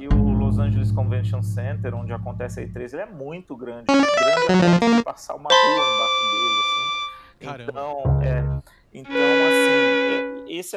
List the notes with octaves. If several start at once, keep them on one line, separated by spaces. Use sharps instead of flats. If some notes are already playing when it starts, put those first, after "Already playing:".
A#1 G#2
C#4
D5
E5
B4
F#3
F3
A#3
C5 A5 B5 C6
D6
C#2
C#4 B4